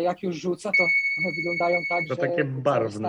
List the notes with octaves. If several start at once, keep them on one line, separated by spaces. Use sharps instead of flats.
C#7